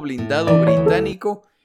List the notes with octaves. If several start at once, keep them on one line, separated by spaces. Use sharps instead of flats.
A2
E3 D5
C#5
D2
A4